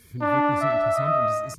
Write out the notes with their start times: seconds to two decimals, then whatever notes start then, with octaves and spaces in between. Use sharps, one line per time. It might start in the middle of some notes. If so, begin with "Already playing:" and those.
0.21 D4
0.61 E5
0.95 D#5